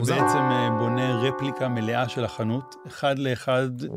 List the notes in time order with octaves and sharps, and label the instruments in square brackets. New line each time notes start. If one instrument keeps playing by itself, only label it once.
[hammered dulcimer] D4 F#4 G#4 C5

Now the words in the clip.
בעצם אה, בונה רפליקה מלאה של החנות אחד לאחד.